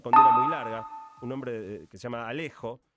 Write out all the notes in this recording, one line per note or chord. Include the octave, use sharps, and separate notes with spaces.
A5 D#6